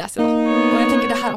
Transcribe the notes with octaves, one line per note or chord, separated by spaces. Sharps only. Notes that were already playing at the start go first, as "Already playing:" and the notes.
A#3 D#4
B3 C#5